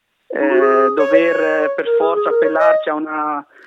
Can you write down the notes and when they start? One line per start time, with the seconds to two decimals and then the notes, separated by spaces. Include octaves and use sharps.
0.42 D#4
0.51 F#4
0.61 G#4
0.99 C#5
1.14 C#5
1.86 A#4
2.01 G#4
2.16 G#4
2.30 A#4
2.44 C#5
2.60 D#5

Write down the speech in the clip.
eh, dover per forza appellarsi a una